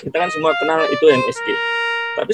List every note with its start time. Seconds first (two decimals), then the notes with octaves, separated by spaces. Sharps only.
0.18 D#5
0.48 F5
0.78 D5
1.08 C5
1.38 A#4